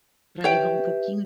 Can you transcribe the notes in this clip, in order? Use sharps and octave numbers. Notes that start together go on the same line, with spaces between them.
G4 B4 C#5 E5 G5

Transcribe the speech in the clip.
para levar um pouquinho